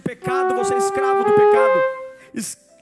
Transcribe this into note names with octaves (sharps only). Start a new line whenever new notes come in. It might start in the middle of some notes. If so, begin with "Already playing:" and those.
F#4
G4
G4
G#4
C5